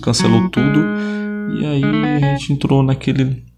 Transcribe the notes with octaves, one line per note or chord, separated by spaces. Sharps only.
F#3
G#3
G#3
A3
B3
C#4